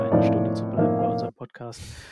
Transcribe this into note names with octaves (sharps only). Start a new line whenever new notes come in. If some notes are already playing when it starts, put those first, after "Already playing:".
Already playing: A2 A#3 C#5
A2 F3 A#3 D#4 D5
A2 F3 A#3 D#4 E5
F5